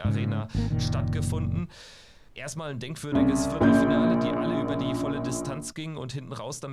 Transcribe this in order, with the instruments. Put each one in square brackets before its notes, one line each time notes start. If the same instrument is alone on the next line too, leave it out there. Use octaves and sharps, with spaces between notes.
[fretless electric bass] G#2 C#3
G#1 A#3
F#1 A#2 D#3
[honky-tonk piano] C2 C#3
A#1 A#2 C#3 G6